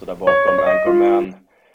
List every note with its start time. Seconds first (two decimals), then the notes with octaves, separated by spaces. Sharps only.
0.27 C#5
0.48 C#5
0.58 C#5
0.66 D#5
0.86 F4